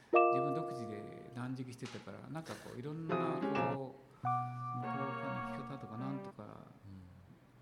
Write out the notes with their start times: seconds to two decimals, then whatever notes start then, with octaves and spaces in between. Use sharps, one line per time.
0.13 F4 A#4 D#5 F5 D6 E7
3.09 C3 F3 E4 F#4 G#4 D#6
3.41 G#3 C#4 G4
3.55 B1 F3 G#5 A#5 D6 E7
4.23 B2 F#5 D6
4.83 A#3 C#5
5.98 G3